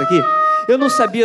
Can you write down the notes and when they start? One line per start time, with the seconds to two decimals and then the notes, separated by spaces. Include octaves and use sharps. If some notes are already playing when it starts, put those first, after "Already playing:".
Already playing: E5
0.23 D#5
0.80 D5
0.87 D#5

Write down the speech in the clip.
aqui. Eu não sabia,